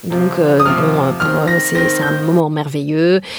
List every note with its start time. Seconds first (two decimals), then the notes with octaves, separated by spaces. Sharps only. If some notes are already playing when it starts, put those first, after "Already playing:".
0.10 C3 F3 C4
0.60 D#6
0.65 C3 F3 C4 F6
1.20 D#3 C4 F6
1.47 A#6
1.75 D#3 C4 A#6
2.02 G6